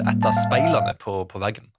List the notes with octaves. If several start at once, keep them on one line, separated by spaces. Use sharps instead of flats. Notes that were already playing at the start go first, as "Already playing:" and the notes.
Already playing: A2 G3 A#3
A5
F5
E5
F5